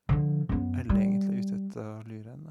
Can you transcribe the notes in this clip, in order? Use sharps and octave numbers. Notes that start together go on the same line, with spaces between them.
D3 F3
F#2 B3
G3